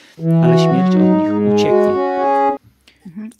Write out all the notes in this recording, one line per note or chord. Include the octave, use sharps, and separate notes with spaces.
E3
F#4
F#3
D#4
G#2
G#3
F#4
C#4
G#4